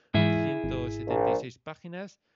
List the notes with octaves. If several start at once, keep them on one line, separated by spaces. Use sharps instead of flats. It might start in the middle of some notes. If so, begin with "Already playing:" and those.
G#2 E3 E4 G#4 E5
G#1
A#1